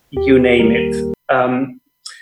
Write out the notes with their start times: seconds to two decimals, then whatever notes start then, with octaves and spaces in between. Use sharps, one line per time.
0.16 D#2 G4
0.60 D#3 G3 A#3 A#4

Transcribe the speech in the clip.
you name it. Um,